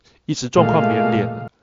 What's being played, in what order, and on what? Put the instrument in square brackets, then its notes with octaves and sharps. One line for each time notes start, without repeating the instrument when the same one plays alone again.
[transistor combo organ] A#2 G#3 A3 F5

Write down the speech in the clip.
一直状况连连的，